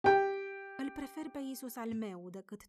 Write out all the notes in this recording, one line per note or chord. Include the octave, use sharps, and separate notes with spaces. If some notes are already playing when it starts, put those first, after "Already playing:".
G4 G5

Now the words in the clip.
Îl prefer pe Isus al meu decât